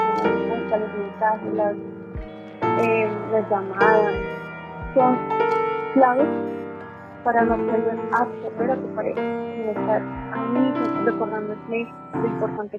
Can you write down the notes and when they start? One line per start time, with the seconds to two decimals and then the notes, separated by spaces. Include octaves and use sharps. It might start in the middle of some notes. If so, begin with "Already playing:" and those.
Already playing: E2 A4
0.24 F2 E3 G3 A#4
1.42 A2 E3 G3
2.61 C2 A#2 F3 A4
3.81 E2 E3 G3 A#4
4.99 E2 D3 G3 A4
5.30 A4
5.40 A#4
5.51 A4
6.19 G2 E3 G3 A#3
7.38 A2 F3 A3
7.59 A3
7.68 A#3
7.97 A3
8.57 G2 E3 G3
9.17 A#3
9.76 C2 C3 G3
10.35 C4
10.55 D4
10.75 E4
10.94 E2 E3 G3 E4
12.13 D2 C3 F3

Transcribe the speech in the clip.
tengan en cuenta los mensajes, las, las llamadas, son claves para no absorber, absorber a tu pareja, sino estar ahí recordándole lo importante